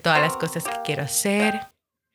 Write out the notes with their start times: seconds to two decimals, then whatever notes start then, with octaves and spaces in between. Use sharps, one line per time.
0.15 B3 C4 F#4 A#4
0.65 A#3 G4
1.40 D#5 G5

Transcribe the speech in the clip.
todas las cosas que quiero hacer.